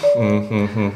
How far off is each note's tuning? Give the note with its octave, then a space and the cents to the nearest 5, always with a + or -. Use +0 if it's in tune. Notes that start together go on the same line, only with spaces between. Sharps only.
D5 -25